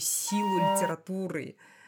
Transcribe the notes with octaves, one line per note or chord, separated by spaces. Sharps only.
A#5
G3